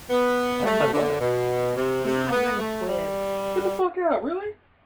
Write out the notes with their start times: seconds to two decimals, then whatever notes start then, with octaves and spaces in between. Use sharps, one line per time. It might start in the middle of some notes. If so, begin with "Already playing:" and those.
0.10 B3
0.65 A3
0.93 D3
1.21 B2
1.76 C3
2.05 C3
2.32 B3
2.59 A3
2.87 G3